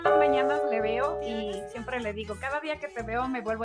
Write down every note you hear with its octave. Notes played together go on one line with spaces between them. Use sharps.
G#4 D5 F#5